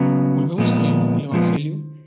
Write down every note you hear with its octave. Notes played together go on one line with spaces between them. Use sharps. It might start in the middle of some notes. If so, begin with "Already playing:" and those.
Already playing: C#3 F#3 B3
A#2 F3 G#3 B3
A#2 F3 G#3 B3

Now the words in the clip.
volvemos a leer el Evangelio